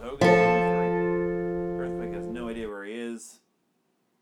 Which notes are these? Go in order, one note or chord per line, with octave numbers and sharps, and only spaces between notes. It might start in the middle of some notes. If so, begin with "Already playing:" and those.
F3 A4